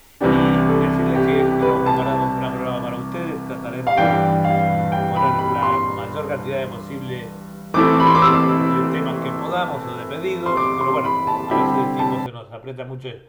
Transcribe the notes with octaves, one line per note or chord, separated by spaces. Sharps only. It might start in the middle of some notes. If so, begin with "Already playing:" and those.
C2 C3 E3 B3 D4 G4
A4
G4
G4
B4
A5
F5
G2 E3 G3 B3 D4 G5
F5
G5
B5
B5
C6
E3 A3 C4 E4 A4 D6
B5
C6
D6
E6
C6
D6
C6
B5
A5
D3 G3 C4 E4 G4 B5
A5